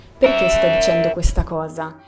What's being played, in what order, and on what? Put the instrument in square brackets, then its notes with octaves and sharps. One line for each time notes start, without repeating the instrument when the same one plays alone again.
[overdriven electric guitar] A#4 E5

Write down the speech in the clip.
perché sto dicendo questa cosa?